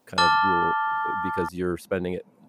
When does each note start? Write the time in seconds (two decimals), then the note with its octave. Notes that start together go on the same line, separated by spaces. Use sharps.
0.18 A5 D6 F6 A6 G7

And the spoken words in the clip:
kind of rule because you're spending it